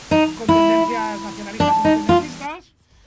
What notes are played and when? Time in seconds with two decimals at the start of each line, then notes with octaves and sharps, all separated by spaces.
0.11 D#4
0.49 E4
1.60 D4
1.85 D#4
2.09 F4